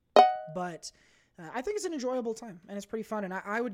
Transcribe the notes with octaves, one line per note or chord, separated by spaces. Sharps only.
D#5 F#5